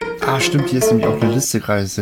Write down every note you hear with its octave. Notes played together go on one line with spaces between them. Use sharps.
A#4
G#4
F3
F3
A3
D2
A#2